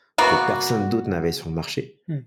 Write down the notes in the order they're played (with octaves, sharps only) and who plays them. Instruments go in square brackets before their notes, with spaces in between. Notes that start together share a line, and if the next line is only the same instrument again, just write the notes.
[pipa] A#3 B3 F#4